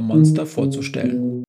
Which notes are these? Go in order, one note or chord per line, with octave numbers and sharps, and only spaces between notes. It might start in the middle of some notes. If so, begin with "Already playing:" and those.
D#3
C#3
B2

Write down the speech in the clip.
Monster vorzustellen.